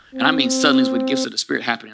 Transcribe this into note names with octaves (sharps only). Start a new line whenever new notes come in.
C4